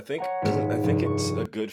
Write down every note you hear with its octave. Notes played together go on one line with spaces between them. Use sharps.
C#5 F#5 A#5
D#1 G#2 B6
F1 G2
C#6